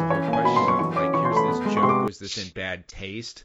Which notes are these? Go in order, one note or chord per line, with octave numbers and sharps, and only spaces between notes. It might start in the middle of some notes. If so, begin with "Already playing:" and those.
Already playing: E3
C#4 C#5
A#3
G#5
B2 B5
C6
F#3
C#6
E3 C#6
C#4 D6
E3 C#6
C6
A3
B5
B3
G#3
C#6
C3 C6
D6